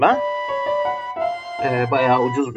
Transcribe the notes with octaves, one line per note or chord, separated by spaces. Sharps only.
D5 B5
C#5
D5
F#5
E5
F5 C6
F5
F#5
B5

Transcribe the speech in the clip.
ben. E, bayağı ucuz